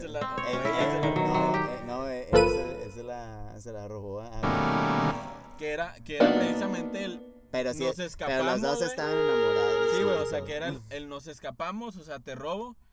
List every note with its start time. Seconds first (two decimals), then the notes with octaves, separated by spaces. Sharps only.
0.21 C4
0.38 C#5
0.53 C#4
0.65 E4
0.80 D3
1.03 D#3
1.16 F#3
1.34 F#3
1.54 G4
2.32 G1 F3 A#3 A4 B4 D#7
4.43 B2 D#3 G3 A3 A#3 C#4
6.20 A#3 B3 D4 D#4 F#4
9.03 G#4 A#4